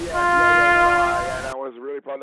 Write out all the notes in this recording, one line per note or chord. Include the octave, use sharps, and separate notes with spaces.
F4